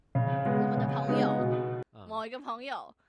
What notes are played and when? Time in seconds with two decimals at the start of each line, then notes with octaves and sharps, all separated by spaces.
0.15 C#3
0.45 G#3 B3
0.77 C#3
1.07 G#3 B3 D#4
1.38 B2